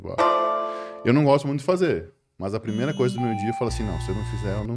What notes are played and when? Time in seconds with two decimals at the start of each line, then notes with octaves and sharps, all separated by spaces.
0.18 F3 A3 F4 D5
2.68 G3
3.18 G5
3.69 A#1 A#2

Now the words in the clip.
vácuo. Eu não gosto muito de fazer. Mas a primeira coisa do meu dia eu falo assim: não, se eu não fizer, eu não